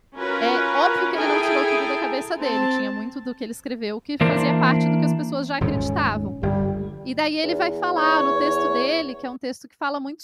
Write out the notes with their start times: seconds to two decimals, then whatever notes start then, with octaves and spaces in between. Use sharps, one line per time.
0.17 C#4 F4 F#4 A#4 B4
1.14 E4 G#4 A4 G5 G#5 A#5
2.38 C4 A5
4.21 E3 A#3 D4 A#4 C5
5.61 D#1 G#2 F3 C#4
6.43 G1 G3
7.44 E2
7.96 C#5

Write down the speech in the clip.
é óbvio que ele não tirou tudo da cabeça dele, tinha muito do que ele escreveu que fazia parte do que as pessoas já acreditavam. Hum. E daí ele vai falar no texto dele, que é um texto que fala muito